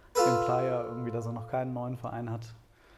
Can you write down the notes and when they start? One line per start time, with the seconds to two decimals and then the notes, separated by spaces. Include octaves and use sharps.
0.15 F4 A4 B4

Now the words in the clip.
im Playa irgendwie, dass er noch keinen neuen Verein hat.